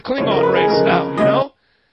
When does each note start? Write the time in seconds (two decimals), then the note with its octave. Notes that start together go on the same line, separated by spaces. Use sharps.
0.18 C#3 F3 G#3 C#5
0.30 A#4
0.43 B4
0.56 G#4
0.67 C#3 F3 G#3 A#4
1.18 C#3 G#3 D#5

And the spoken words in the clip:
Klingon race now, you know?